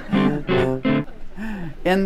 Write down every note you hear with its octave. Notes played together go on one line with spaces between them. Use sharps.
D3 G3 C4 G4
C3 F#3 C4 F#4 A4
D3 A3 C4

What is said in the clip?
in